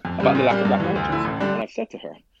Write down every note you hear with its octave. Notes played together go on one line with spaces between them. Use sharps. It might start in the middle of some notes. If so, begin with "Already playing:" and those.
F2
C#3 G3
A#2
G3 A#3 D4
G2
E3 G3
D2
D3 F3 A3 E4
A1
D3 G3 D4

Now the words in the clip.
about the lack of black managers. And I said to her,